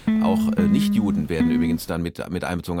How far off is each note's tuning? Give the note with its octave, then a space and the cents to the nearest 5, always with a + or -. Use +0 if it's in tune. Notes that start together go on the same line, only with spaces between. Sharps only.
A3 -15
G#3 -30
B3 -25